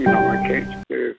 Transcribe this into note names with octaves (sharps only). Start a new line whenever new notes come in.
G3 G5